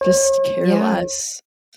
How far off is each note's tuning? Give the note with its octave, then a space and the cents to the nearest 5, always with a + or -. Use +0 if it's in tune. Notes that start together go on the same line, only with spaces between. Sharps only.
C#5 -40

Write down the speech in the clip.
Just care Yeah. less.